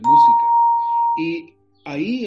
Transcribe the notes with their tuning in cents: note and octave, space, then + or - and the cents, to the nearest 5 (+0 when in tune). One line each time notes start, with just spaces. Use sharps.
A#5 +5